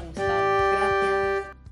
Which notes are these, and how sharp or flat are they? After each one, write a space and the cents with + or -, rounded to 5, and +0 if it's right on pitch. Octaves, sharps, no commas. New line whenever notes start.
G4 +0 D5 +0 G5 +0